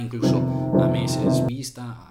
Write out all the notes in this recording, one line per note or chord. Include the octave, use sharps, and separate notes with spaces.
G1 F2 C3 D#3
G1 F2 C3 D#3
G1 C3 D#3